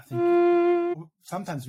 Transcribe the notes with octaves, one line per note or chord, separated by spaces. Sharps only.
F4